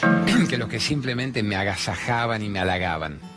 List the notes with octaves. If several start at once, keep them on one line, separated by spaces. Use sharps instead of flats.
D3 D#3 F3 G3 A3 E4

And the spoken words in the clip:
que los que simplemente me agasajaban y me halagaban.